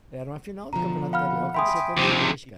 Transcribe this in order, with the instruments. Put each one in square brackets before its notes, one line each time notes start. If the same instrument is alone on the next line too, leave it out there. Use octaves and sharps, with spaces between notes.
[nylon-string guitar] B2 D3 F3 [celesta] A#5
[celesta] F5 B5 F6 [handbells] F#5
[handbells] E5 G5 G#5 [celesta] B5 C6 D#6
[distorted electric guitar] D#2 C3 [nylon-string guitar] F3 C4 [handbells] D6 C#7